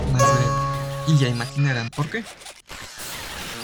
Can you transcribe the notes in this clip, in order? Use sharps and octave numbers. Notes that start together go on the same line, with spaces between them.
C#3 C#5